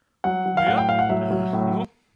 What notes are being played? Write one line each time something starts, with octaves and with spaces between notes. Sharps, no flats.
F#3 F#5
F#3
F5
A2 F#5
G5
A2 F5
F#5
F#3 E5
F#3
A2